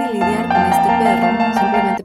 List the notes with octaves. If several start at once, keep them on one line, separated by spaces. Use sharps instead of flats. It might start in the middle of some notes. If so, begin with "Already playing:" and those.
Already playing: A#3 F5 A5
F2 F5 A5
G5
F2 F5 A5
G5 A#5
A#3 F5 A5
F5 A5
A3 F5 A5
F5 A5
A3 G5 A#5
F5 A5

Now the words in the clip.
y lidiar con este perro, simplemente